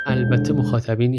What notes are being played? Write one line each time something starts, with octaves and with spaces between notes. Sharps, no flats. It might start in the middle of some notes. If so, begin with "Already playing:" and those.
Already playing: G6
E1
D3
E1